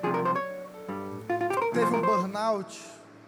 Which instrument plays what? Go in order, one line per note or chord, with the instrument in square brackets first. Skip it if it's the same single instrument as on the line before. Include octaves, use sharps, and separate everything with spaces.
[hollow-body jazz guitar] C2 C3 F3 G#4
A#4
C5
C#5
G2 G3
F4
F4
G4
C5
A#4
C2 A#2 F3
C5
A#4
C5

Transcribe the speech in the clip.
Teve um burnout,